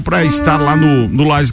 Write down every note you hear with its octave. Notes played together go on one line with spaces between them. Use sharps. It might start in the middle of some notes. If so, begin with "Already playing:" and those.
D4